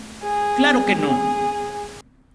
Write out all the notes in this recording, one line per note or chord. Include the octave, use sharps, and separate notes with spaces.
G#4
G#4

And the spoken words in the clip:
Claro que no.